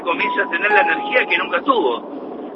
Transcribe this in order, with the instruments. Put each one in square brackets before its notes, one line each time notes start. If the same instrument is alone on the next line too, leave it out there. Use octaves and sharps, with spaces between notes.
[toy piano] B5
E4
G#5
D#6
A4
A5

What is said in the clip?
comienza a tener la energía que nunca tuvo.